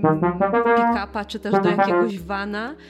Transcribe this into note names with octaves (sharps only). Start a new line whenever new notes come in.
D#3
F3
G3
A#3
A#3
G3
F3
G3
F3